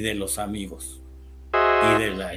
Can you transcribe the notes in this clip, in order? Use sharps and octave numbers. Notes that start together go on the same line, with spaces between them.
F#4 G#4 C5 D#5 E5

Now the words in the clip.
de los amigos y de la